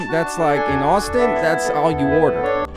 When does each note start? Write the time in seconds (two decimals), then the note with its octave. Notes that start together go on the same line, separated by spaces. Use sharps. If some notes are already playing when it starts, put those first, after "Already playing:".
Already playing: A5
0.09 F#4
0.23 D4
0.39 A4
0.54 D4 G#5
0.70 F#4
0.87 D4
1.02 A4
1.17 B3 E5
1.33 E4
1.48 B3
1.64 A4
1.79 B3
1.95 E4
2.11 B3 B4
2.27 A4
2.43 D4 C#5